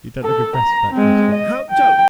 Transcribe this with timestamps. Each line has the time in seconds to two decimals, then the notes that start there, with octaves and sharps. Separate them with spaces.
0.23 A4
0.56 A#5
0.93 G#3 C4
1.32 D#5
1.71 G5